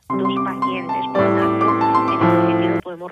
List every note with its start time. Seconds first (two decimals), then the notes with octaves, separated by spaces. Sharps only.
0.10 C3 C6
0.13 G3
0.25 C6
0.37 D6
0.62 C6
0.89 A5
1.15 A2 G3 D5
1.42 D6
1.61 D6
1.68 C6
1.81 A5
1.95 C6
2.08 D6
2.21 A2 F3